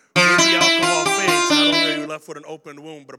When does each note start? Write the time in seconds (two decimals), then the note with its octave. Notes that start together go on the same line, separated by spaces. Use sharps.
0.16 F3
0.38 E4
0.61 E4
0.82 F4
1.06 G4
1.28 F4
1.50 D4
1.72 E4